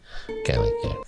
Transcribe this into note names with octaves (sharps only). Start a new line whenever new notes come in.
A4
A#4
C5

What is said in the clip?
kennelijk eh,